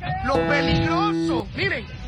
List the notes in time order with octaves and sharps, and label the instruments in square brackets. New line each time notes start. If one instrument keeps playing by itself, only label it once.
[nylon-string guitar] E3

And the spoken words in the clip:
lo peligroso, miren.